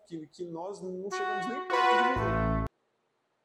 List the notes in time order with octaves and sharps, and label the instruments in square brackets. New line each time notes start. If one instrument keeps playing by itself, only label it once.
[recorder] F#4
[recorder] F4 [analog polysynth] F#4 B4
[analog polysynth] A1 [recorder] A3